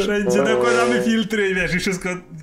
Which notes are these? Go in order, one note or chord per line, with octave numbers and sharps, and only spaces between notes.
B2
C#3
B2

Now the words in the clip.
Wszędzie nakładamy filtry, wiesz, i wszystko